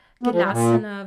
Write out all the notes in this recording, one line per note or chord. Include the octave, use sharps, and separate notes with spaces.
B3
F3
G3
A#2